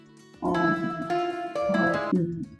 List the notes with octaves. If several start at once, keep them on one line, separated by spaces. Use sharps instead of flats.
E4
F4
D5
E4
G#3